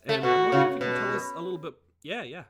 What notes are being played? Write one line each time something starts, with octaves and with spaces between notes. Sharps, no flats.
A3
B2 F#4
C#3
B2